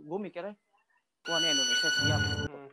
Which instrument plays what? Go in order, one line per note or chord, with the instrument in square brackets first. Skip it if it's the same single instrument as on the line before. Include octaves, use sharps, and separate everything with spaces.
[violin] F#6
[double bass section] F1 G#2 D3